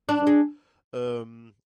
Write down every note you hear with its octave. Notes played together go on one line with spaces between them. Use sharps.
D4
G#3